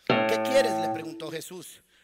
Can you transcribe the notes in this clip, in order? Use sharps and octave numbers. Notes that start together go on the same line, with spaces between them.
A2